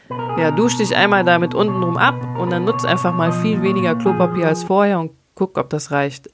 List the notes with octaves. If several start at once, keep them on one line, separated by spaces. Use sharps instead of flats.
B2 B4
A#4
G#4
B2 A#4
B2
B2
B2
B2
B2 C#5
B2
B4
B2
A#4
B2 B4
C#5
B2
C#5
B2
C#5
F3 D#5
A#2
C#5
A#2
F3 G#4
F3